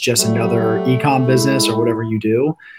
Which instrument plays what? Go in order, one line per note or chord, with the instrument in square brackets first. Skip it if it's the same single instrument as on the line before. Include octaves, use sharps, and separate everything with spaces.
[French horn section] F#3 G3 [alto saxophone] A3
[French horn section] G#3 [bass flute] E4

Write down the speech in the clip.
just another ecom business or whatever you do.